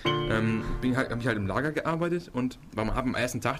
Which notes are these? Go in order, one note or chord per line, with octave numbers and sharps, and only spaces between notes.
A#2 D3 C6 C#7 F#7 G7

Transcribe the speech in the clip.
ähm, bin halt, habe ich halt im Lager gearbeitet und war mal am ersten Tag